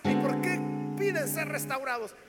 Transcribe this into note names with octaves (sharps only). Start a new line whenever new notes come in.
D3 G#3 B3 C4 F#4